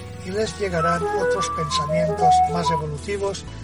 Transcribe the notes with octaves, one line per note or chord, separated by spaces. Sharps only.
E6
G#4
B4
D6
C6
D#5
G#4
F#5
A4
B5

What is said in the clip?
y les llegarán otros pensamientos más evolutivos